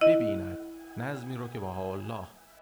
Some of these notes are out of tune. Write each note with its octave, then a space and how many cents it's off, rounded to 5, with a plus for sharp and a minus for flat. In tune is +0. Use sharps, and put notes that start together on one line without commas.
E4 +0 D#5 +0